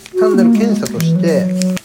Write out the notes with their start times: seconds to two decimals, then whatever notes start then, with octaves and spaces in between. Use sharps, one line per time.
0.14 F#4
0.34 A#3
0.55 G#3
0.96 E3
1.16 F#3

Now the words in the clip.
単なる検査として